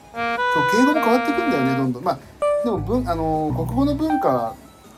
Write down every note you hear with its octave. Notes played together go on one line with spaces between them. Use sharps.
A#3
B4
A#3
D5
G#1
B1
G5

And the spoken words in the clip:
そう、敬語も変わってくんだよね、どんどん。まあ、でも文、あの、国語の文化、